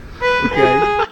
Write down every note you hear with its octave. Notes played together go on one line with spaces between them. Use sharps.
B4
G#4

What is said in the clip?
Ok?